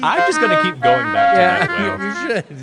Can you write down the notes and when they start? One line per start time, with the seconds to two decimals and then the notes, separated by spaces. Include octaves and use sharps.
0.16 C5 F5
0.33 D#4
0.49 D#5
0.83 C#4 F5
1.05 D#4
1.15 C#4 F5
1.56 G4
1.69 F4
1.82 D#4
1.99 C#4
2.15 F4